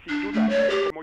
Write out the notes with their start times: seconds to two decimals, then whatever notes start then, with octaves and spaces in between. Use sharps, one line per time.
0.09 D4
0.33 A3
0.50 C#5
0.70 G4